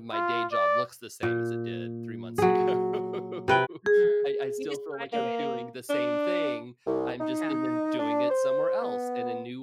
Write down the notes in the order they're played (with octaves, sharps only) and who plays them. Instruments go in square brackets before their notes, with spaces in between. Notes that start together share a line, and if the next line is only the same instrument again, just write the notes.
[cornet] F4
D5
[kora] A#2
F#3 G#4
C3 B4 G5
[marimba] G#4
[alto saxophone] A#3
D4
[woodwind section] C2
D#4
D4
C5
B3